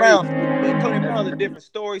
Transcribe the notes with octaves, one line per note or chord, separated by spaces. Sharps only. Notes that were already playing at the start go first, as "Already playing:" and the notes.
D#3 G#3 C4 C#4